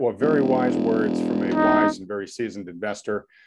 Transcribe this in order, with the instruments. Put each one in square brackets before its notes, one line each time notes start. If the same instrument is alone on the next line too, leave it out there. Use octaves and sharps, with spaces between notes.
[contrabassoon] E1
[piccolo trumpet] D#4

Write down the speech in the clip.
Well, very wise words from a wise and very seasoned investor.